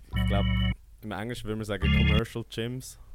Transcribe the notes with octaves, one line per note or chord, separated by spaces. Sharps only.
B1 A2 F#3
D2 C#3 F3 G#3